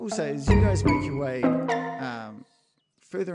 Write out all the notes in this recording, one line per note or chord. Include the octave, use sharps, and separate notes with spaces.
A3
G1 C2 G2 G#4 A#5 D7
G#1 C3 D4 B5 C#7
E3 C4 D#5 D#6
A#4 F5 A#5 C6 A6